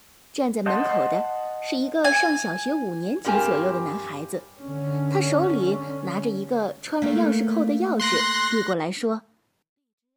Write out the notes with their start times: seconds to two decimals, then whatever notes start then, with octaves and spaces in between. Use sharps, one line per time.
0.66 D#5 F#5 A5 C6
2.04 G#5
3.25 G2 C4 G4 A#4 G#5 A5
4.62 D3 C#4
7.02 A3 A#3
8.00 C6 F#6 A#6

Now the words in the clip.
站在门口的是一个上小学五年级左右的男孩子，他手里拿着一个穿了钥匙扣的钥匙，递过来说。